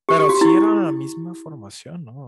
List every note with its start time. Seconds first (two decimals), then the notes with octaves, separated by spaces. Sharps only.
0.09 G4
0.19 G4
0.29 F#4
0.41 E4